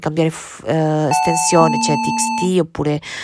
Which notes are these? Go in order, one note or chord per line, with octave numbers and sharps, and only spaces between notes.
F#5 A5
A#3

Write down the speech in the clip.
cambiare eh, estensione, cioè TXT, oppure